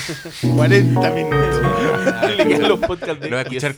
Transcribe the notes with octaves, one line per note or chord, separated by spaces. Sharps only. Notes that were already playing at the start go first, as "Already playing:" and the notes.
B2 A#3 C#4 D4 E4
G#4 A#4 C#5 F#5 A#5
A#1 C#3 A4 D#6 G6 A#6
F#3 A#4 F5 C#6
F#6
F#3 A3 D4 A4 A#4